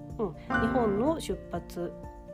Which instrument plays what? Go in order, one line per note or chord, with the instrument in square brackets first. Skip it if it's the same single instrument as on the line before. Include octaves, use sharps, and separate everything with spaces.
[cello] D#2 [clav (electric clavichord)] C4 [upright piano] F5 D6 F#6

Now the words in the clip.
うん、日本の出発